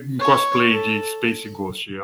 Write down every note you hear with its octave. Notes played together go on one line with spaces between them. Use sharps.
C#5
A4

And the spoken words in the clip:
um cosplay de Space Ghost.